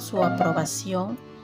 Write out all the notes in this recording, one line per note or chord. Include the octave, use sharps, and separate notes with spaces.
D#5
A#2 F#3 C4 F5
F5